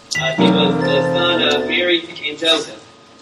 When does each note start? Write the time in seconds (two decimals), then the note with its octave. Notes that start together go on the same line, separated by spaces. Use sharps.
0.15 D#3 B6 F7
0.38 F1 C3 E3 F#3 A#3 A#4
0.81 F3 A6
1.34 D2 B3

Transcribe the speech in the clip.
Uh, he was the son of Mary and Joseph.